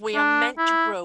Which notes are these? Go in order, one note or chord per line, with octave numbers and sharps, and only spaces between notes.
D4
E4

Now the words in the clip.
We are meant to grow.